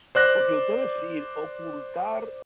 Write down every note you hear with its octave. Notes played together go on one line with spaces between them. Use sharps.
C5 D5 F#6 A#6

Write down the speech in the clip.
Porque usted decir, ocultar